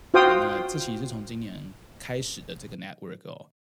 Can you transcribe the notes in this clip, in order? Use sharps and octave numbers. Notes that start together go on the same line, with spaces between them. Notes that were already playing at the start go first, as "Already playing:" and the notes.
F4 F#4 C5 F5 G5 D#6